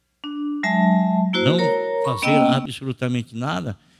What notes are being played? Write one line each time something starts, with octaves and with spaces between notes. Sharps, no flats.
D4
F#3 G#3 E5 A5
A#3 E4 F#4 C5
A#4 C#5 A#5
B5 C#6
A#3 B3 C#4 D#5 G5 E6